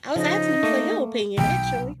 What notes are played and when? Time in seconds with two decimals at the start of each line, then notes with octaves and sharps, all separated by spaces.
0.16 C#3 F3 D#4
0.63 A3 A#3
1.38 B1 G5